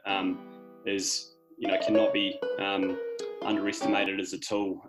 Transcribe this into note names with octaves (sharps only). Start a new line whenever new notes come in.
E3 G3 B3 G5
F5
E5
D#5
D5
C#5
B4
B4
A#4
G#4
F4
E4
F3 A#3 C#4 G4